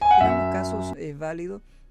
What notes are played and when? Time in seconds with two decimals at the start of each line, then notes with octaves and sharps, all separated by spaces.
0.01 G#5
0.11 F#5
0.21 F#2 E5